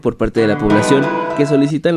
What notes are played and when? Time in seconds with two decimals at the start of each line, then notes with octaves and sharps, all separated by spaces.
0.36 B2 D3
0.70 F3 G3 A3 B3 D#4 B4
1.02 G#3 E4 B4
1.30 E5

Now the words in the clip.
por parte de la población que solicitan